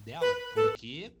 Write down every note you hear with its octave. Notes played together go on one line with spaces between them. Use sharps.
B4
A4